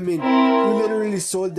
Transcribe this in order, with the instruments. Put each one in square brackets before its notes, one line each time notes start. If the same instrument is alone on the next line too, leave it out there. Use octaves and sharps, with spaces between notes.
[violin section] C4 E4 A#4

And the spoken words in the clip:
mean, you literally sold